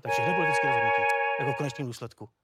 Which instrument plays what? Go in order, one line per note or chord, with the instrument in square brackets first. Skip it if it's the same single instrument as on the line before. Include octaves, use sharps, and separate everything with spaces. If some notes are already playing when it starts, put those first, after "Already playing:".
[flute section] A#4 C#5 G#5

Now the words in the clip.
Tak všechno politické rozhodnutí, jako v konečném důsledku.